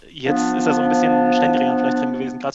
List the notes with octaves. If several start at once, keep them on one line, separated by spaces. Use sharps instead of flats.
F3 B3 D4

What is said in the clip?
jetzt ist da so ein bisschen Ständerehan vielleicht drin gewesen, gerade